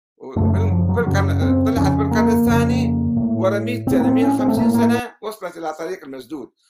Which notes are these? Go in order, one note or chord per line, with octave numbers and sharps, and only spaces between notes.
F#2 C#3 A3
F#3
F3
F#3
F#2 C#3 F#3
C4
F2 C#3 C#4
A#3
F2 C#3
A2
A2 C4
A#3
C4
C#4
C4
A3
A2 A#3
A#3